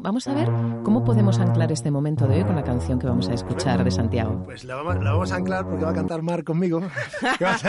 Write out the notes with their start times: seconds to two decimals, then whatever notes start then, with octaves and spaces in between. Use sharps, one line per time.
0.26 B2
0.36 A#2
2.17 A#2
2.25 G#2
2.32 F#2
2.39 G#2
2.62 E2
3.08 F#2
4.89 F#2
5.01 G#2
5.13 F#2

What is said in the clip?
Vamos a ver cómo podemos anclar este momento de hoy con la canción que vamos a pues escuchar de Santiago. Pues la vamos, la vamos a anclar porque va a cantar Mar conmigo,